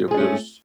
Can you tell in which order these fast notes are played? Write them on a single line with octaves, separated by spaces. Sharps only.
F3 G#4 D4 C#4 A3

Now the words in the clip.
yapıyoruz.